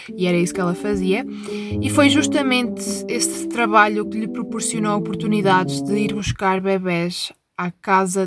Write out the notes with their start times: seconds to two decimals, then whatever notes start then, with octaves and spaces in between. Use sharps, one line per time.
0.08 A3
0.32 D4
0.54 G4
0.78 C#4
1.01 G#3
1.25 G#3
1.48 G#3
1.71 G#2
1.94 C#4
2.17 G#3
2.40 G#3
2.64 G3
2.87 G3
3.10 E4
3.33 E4
3.56 E4
3.79 E4
4.03 G3
4.26 B3
4.49 A3
4.73 E3
4.96 A3
5.19 E3
5.42 C#3
5.65 C#3
5.88 A3